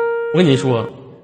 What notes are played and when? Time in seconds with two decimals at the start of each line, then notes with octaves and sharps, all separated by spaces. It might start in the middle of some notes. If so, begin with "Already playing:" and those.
Already playing: A#4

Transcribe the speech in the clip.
我跟你说，